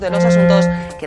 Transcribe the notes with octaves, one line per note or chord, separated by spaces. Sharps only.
F3